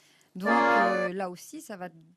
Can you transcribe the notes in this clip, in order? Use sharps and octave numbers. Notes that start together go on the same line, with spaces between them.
A#3 C#4 F4 G#4 D5